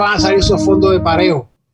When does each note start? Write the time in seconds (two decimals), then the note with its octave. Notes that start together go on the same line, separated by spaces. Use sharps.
0.18 G#2 D#4
0.42 E2 G#2